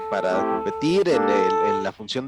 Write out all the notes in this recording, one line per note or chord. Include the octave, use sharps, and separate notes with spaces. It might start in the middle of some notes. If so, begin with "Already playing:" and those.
Already playing: A4
A3 C4 E4 G4
A#3 D4 G4 A4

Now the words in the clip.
para competir en, el, en, la función